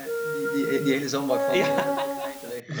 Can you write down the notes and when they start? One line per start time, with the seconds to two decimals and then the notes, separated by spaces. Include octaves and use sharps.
0.05 A#4
1.25 C#4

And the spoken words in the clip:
eh, die, die, die hele zandbak van Ja. eh, de gemeente leeg.